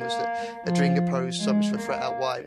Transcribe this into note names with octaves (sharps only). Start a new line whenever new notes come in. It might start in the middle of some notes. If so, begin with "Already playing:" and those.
Already playing: A#3
F3
G#3
A#3